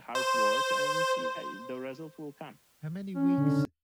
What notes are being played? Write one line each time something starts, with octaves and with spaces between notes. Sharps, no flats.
C5
C#4
D3